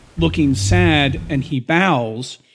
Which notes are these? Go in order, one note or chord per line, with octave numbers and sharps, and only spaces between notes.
F2
G2
E2
F2
F2
E2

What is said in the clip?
looking sad, and he bows.